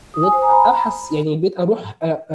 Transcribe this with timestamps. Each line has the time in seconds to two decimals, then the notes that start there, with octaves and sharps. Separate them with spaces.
0.14 D#6
0.23 G#5
0.33 C5
0.42 A#5
0.51 B5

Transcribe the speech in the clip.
وبدأت أبحث يعني بقيت أروح